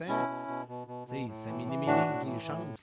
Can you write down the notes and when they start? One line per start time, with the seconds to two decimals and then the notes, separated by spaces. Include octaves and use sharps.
0.08 B2 C#4 E4
0.28 B2
0.48 B2
0.68 B2
0.87 B2
1.08 B2
1.27 A2
1.47 E3
1.67 E3
1.87 A2 D4 F#4
2.06 A2
2.26 E3
2.47 A2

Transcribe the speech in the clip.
ans, ça minimise les chances.